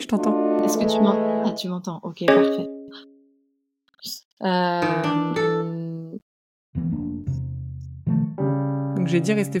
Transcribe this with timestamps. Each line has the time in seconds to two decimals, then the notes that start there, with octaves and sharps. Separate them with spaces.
0.15 A3 D4 F4 F#4 D#5
0.73 E3 G#3 A3
2.28 C#4 G#4 C#5 D#5
4.82 D#3
5.04 D4
5.36 A4
6.75 E1 D#2 E3 B3
6.91 F1 A#3 D4
7.27 E2 C3
8.07 B2 D#3 F3 A3
8.38 C#3 G3